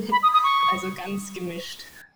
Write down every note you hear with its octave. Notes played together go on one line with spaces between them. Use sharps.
B5
D#6
D#6
C#6